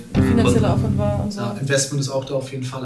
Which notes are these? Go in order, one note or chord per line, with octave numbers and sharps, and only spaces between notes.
F1 G2 C3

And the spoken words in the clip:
finanzieller. Aufwand war und so. Ja, Investment ist auch da auf jeden Fall.